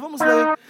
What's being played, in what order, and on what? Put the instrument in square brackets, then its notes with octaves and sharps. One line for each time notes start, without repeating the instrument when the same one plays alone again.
[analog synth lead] D#4